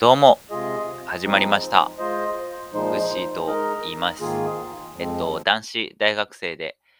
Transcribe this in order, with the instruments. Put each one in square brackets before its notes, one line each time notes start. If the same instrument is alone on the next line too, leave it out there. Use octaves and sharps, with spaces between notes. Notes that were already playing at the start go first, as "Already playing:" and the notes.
[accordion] C3 G#3 F4 G#4 D#5
F3 G#3 C4 D#4
G#3 F4 C5 D#5
A#2 F3 G#3 D#4 C5
G#3 D#4 A#4 D#5
G#2 D#3 A#3 F4 G#4
F2 F3 G#3 C4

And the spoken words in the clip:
どうも、始まりました。フッシーと言います。えっと、男子大学生で、